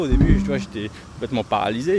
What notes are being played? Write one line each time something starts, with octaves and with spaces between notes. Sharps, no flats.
C#4
D#3
G3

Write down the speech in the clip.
Au début, tu vois, j'étais complètement paralysé.